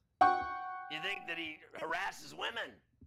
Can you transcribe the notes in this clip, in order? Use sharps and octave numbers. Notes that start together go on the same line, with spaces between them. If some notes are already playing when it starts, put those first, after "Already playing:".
F#5 G5 C#6